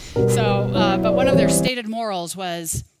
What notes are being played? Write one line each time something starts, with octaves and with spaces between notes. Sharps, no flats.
B2 G3 B3 A#4
B4
F#3 B3 E4 C#5
D5
C#5
C5
E3 G3 C4 C#5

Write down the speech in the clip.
So, uh, but one of their stated morals was